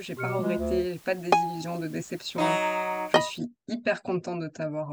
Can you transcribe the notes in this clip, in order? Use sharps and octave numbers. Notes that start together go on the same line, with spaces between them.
B2 G4 F6 C#7
D6
G#3 F4 F#4
D2
G#5
F#3 D#4
D#5 B5